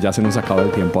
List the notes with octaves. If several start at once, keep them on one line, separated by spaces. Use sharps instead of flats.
C#4
A#3
A#4
A#4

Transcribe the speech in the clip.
ya se nos acaba el tiempo.